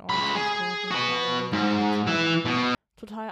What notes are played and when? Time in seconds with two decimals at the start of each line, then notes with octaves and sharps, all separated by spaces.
0.10 C#2 B5
0.35 G#4
0.91 F#4 B4
1.53 G#2
2.07 E3 E4
2.45 B2